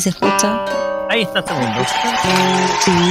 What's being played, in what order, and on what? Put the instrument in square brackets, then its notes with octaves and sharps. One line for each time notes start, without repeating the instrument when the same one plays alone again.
[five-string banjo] G3 D4 G4
[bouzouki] D#4 C#5
[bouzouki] C#3 F4 G5 [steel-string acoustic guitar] F#3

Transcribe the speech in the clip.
se escucha. Ahí está segundo. Sí,